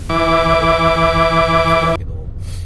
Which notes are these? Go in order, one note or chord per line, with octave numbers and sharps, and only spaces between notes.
E3 D6